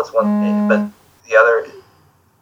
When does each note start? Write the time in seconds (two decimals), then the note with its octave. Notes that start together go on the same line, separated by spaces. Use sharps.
0.21 G#3